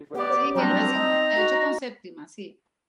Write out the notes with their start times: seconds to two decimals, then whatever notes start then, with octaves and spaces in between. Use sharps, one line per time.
0.15 B3 G4 D5
0.55 F#3 G3 C4 D4 A#5
0.95 D#4
1.36 F#4